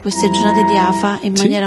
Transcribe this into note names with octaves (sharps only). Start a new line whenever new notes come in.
F2 G3 E4 A#5